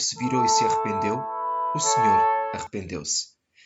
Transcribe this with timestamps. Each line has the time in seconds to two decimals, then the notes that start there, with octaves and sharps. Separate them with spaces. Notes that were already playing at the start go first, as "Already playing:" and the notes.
0.18 A3 E4 A4
1.28 B4
1.83 A4 C#5